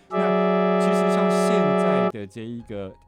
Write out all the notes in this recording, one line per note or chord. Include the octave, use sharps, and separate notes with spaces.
F#3 G#4 D5 E5